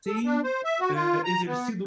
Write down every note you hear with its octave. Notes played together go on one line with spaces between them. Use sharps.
A4
D4
C5
E5
F#4
F4
A#5
B3